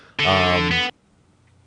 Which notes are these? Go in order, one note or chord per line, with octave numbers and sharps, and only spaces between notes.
D3
B3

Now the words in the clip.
Um,